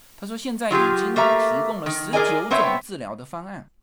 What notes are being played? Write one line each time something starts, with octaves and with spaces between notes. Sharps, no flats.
F#3 F4 G4 G#4
A3 A#3 G4 E5 A#5
D#3
G#4 A#4 D5 D#5 G#5
B3 C4 C5 C#5 E5 G5